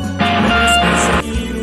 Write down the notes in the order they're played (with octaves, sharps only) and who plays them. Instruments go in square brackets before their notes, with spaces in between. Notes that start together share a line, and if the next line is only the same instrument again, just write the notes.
[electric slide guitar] A#2 G#3 F5
F5
A#2 F3 G#3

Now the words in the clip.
Debes perseguir